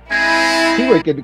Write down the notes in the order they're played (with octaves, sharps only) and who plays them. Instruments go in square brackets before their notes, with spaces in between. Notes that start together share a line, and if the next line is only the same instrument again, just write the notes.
[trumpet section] G#3 C4 [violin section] E4 [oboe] G#5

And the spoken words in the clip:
Sí, güey, que,